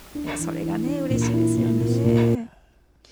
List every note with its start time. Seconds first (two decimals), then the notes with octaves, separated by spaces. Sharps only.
0.15 D4
0.39 E3
0.62 E3
0.86 D4
1.10 A#2
1.33 E4
1.57 A#2
1.81 A#2
2.04 A#2